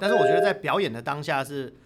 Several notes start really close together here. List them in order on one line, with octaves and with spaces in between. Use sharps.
D#5 G4 F5 G#4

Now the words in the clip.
但是我觉得在表演的当下是。